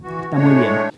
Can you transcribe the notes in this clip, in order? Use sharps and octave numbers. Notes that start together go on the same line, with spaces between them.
E3 F#4
A2 G#3 A3 D4 C#5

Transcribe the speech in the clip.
Está muy bien.